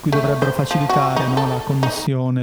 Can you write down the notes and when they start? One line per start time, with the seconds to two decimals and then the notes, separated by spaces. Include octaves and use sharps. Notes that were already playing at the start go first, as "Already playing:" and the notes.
0.12 A3
0.42 C5
0.71 F3
0.89 F#4
1.16 D#4
1.37 A4
1.83 D#4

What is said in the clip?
cui dovrebbero facilitare no, la connessione,